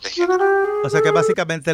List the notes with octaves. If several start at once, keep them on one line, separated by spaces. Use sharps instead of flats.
F4
F#4
G4
G#4
G#4
A4
G#4
A4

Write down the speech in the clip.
de género. O sea que básicamente